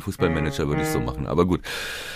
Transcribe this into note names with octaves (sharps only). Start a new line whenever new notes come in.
C#3
D#3